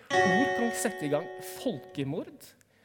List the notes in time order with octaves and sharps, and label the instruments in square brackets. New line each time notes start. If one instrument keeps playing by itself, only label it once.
[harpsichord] C#4 F#4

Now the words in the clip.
Ord kan sette i gang folkemord.